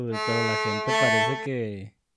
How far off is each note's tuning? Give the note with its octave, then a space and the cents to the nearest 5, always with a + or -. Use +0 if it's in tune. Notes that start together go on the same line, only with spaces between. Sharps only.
A3 -35
A3 +5